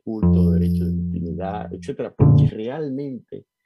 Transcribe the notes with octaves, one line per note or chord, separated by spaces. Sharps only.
F2
A1 F#2 A#2 D3